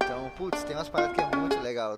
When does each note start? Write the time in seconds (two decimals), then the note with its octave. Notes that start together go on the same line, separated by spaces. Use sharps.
0.01 G4
0.53 D4
0.98 F4
1.19 G#5
1.33 C#4
1.51 G#4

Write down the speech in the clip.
Então, putz, tem umas paradas que é muito legal.